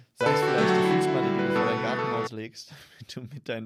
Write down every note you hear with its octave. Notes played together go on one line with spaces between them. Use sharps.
B4
D3 A4
F#4
G4
F#3 A3
F#4
E4
D3 F#4
E4
G3
B4
B4
B2 A4
A4
B4
A3
A4